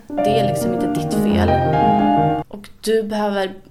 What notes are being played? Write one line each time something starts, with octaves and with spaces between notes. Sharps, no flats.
D4
D5 F5
C3
D#3
A#3
D4
D#3
G#3
F2
C3 D#5 G5
D#3
F5 G#5
G#3
D4 F5 G#5
D#3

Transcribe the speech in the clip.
Det är liksom inte ditt fel. Och du behöver,